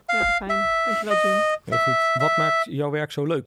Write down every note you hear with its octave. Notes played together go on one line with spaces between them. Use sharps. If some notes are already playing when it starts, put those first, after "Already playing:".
F5
E5
D#5
E5
E5